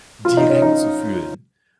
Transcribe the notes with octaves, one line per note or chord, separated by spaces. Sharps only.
F4
D#4
C#4
D#4